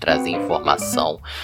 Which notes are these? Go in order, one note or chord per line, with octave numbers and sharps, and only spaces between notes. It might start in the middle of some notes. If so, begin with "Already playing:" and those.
C4 F#4 B4 F#5 G5
D4 B4 C5 D#5 F5
F#4 D5
F4 A4 E5 F#5
G#2 D5
B3